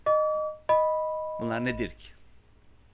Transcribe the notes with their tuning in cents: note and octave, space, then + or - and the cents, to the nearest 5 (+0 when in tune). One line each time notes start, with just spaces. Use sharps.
D#5 -15 D6 -40
D#5 +0 B5 -5